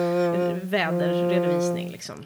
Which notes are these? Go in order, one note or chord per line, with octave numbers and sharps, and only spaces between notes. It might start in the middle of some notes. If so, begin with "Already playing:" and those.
Already playing: F3
F3